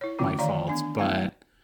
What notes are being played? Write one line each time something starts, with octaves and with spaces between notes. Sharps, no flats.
E4 C#5
D3 E3 A3 C#4 F4 F#4
D#3 C#5 D5 F5 A#5
B3 D4 G#5
F#3 A3 B3 E4 F5 G5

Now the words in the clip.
my fault but